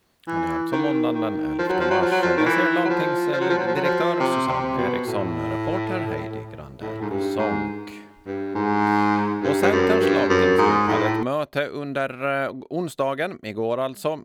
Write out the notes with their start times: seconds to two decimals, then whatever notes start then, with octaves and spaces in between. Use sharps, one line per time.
0.27 E3
0.72 D#3
1.15 D#3
1.58 F3
1.69 F#3
1.81 F3
1.90 F#3
2.02 F3
2.12 F#3
2.22 F3
2.37 D#3
2.46 E3
2.85 F#3
2.89 F3
3.33 F3
3.41 F#3
3.50 F3
3.59 F#3
3.67 F3
3.75 F#3
3.84 F3
4.20 C3
4.49 C3
4.78 B2
5.07 A2
6.82 A2
7.02 G#2
7.10 G2
7.39 G#2
8.27 G2
8.55 G#2
9.42 G2
9.62 G2
9.71 F#2
10.00 G2
10.29 F#2
10.58 G#2
10.88 A2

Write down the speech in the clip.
Och det är alltså måndagen den 11 mars. Det säger lagtingsdirektör Susanne Eriksson, reporter Heidi Grandell Sonck. Och Centerns lagtingsgrupp hade ett möte under eh, onsdagen, igår alltså.